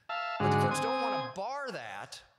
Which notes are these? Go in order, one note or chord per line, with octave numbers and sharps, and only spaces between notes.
E5 F5 A5
G#2 D3 G#3 F#4
C4 G#5 D#6